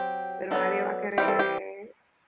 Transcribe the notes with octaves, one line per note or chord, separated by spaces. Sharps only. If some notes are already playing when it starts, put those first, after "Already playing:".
Already playing: F#3 C4 G4
F#3 B3 D4 A4
E3 G3 C4 G4
A4
G4